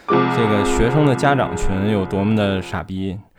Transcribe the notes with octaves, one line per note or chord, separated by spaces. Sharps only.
C2 F3 G#3 D6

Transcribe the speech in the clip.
这个学生的家长群有多么的傻逼。